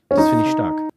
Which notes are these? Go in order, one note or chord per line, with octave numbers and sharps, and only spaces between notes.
C#4
D#4